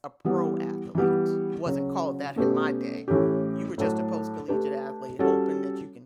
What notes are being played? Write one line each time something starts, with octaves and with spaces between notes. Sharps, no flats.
E3 G3 B3
E3 G3 B3
C#3 F#3 C#4 F#4
B2 A3 C#4 G4 B4
A2 E3 A3 C#4 G4
A2 F#3 A3 D4
A3 D4 G4 B4
G3 C#4 F#4 A4 C#5